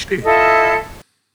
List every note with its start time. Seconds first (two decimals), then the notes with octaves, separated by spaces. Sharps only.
0.24 E4 F4 A4 D#5